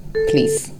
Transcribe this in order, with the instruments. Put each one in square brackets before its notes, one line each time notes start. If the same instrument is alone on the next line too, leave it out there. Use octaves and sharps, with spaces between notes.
[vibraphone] A4